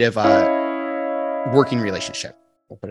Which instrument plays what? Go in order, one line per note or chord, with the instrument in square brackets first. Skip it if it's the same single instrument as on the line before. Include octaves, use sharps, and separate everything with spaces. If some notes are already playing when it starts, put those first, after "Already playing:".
[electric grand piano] C#4 E4 C#5 D#5 F5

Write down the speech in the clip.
of uh, working relationship. We'll put